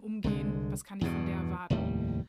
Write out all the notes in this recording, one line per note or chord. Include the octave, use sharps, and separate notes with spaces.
C2 D3 G#3
E2 G2 B2
F1 D#2 A2 G3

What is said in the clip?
umgehen, was kann ich von der erwarten